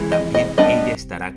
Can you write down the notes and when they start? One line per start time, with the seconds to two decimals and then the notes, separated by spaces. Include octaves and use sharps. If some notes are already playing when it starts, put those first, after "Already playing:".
Already playing: E3 G#3
0.12 D#5
0.34 D#5
0.58 G3 B3 D4 D#5